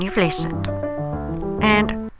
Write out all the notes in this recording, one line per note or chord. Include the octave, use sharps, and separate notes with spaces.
F#4
F#4
E3
G2
D4
D4
D3
D2
E3
G3
D2
A3